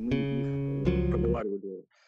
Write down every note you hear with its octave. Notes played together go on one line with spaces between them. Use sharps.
C#3
C#2 F3 F#3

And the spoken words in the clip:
мы их э, проговаривали